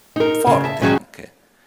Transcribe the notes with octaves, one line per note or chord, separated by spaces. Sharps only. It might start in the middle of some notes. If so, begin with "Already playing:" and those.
D#4 A#4
C#3
E5 A5
D#3 F#3 G#3 C#4